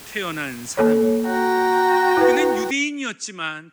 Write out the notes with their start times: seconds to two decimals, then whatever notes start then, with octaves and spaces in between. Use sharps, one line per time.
0.77 A#3 A4 C#5
1.24 F#4 G5 A#5
2.17 E4 B4